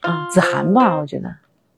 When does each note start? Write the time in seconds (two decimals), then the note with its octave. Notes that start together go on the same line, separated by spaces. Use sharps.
0.04 F4
0.42 F3
0.80 C4